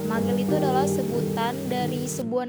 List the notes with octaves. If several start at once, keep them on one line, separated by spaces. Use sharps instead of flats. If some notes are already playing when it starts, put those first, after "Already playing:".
Already playing: G2 D#3 G3 A#4
G2 G#4
D#3 G3 G4
G2 G#4
D#3 G3 A4
G2
D#3 G3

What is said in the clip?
Magel itu adalah sebutan dari sebuah